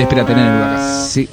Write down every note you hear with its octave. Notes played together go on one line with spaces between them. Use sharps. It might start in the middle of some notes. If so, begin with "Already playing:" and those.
Already playing: C3 C4
C#3 C#4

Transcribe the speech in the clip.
espera tener en Huracán. Sí,